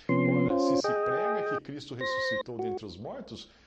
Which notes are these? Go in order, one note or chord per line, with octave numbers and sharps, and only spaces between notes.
C3 F3 B3 C#4 C6
C#4 F4 C5
G#4 D#5 G5
C5 A#6
F#4